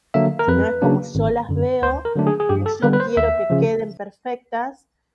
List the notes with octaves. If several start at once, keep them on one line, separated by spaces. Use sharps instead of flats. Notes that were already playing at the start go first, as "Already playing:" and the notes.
D3 F#3 A#3 E5
A#4
F2 B4
C#3 F#3 A#3 D4
G#1
F#2 D3
D2 C5
A#4
D3 F#3 A3 D4
G#4
G#4
G2 G4
A4
D3 G3 B3 B4
B4
C5
D#2 E5
C#3 F3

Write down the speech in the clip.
Si no es como yo las veo, como yo quiero que queden perfectas,